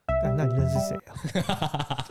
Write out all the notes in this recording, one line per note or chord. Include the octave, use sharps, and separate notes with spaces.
C2 E5
G3
C3
F2
G3